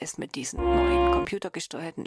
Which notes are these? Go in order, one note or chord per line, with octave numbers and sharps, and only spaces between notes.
C2 A#3 C#4 F4